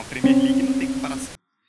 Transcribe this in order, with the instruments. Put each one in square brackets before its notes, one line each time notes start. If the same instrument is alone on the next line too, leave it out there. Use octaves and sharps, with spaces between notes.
[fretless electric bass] C4 C#4